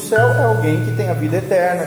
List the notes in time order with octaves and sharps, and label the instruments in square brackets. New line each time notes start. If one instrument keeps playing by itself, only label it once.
[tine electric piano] A#2 F#6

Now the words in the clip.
céu é alguém que tem a vida eterna,